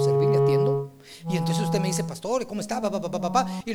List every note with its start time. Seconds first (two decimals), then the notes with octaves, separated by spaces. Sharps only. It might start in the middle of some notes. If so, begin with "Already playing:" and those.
Already playing: C#3
1.21 E3
2.53 G#3
2.70 A3
2.87 G#3
3.03 F#3
3.12 G#3
3.20 F#3